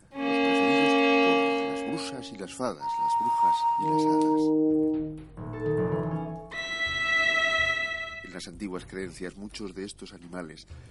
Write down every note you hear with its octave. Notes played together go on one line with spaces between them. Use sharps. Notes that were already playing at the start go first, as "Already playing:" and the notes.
A#3 C#4
A#5
D#3
D#1
A4
D#3
F1
E3
C#4
E5 B6